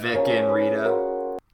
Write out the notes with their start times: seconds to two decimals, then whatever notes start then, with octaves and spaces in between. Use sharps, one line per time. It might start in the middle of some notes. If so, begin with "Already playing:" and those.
Already playing: D#4 D#5
0.12 F3 G#3 C#4 F4 A#4 C#5
0.48 G#4 B4
0.84 A#3 F4 F#4 A#4